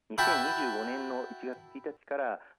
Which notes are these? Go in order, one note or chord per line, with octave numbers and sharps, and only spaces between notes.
E4 F#4 G5 A5 B5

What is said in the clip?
2025年の1月1日から